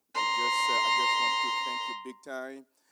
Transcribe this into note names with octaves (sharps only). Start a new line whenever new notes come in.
A#5 C6